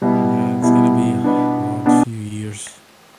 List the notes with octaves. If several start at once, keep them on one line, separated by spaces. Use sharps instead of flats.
B2 G3 B3 E4
B2 G3 B3 E4
B2 B3 D4
B2 B3 D4